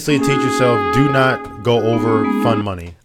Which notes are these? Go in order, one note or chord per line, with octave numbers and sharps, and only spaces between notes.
A#3 C#4
G#4
D#4 F#4
D#4 F#4 G#4
B3 D#4
A#3 C#4
G#3 B3
B3 D#4